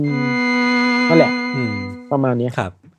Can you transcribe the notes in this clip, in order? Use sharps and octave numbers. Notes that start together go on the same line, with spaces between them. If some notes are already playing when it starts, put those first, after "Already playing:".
B3 C7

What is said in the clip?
มนั่นแหละอืมประมาณเนี้ยครับ